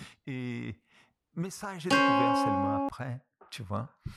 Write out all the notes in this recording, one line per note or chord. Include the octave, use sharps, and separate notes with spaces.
C#4 C5